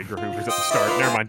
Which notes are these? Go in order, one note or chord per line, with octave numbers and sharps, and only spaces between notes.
F4
C5 D#5 G5
E4 B4 D5 E5
F4 B4
G#3 F4 C5 G#5